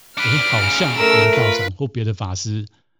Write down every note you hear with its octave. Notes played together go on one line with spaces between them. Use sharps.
D4 B4 F6 D7
D2 C#3
A3 A4 A#4 E6
F4 B4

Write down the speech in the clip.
诶，好像别的道场或别的法师